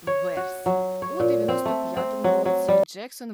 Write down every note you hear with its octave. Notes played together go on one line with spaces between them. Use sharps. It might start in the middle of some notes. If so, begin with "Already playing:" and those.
C#5
F#4
F#3
C#5
A#2
C4
A3
C4
F#3
F#3
G3